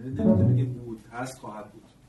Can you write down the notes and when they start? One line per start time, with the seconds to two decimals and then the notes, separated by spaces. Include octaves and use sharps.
0.12 F2
0.19 A3
0.26 F#3
0.32 G2
0.39 B2